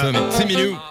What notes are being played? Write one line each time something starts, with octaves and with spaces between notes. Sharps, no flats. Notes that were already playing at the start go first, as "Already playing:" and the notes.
A2 E3 G3 C4
A#3
C4